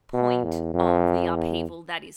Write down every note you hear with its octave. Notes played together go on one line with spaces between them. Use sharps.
B2
E2
F2
E2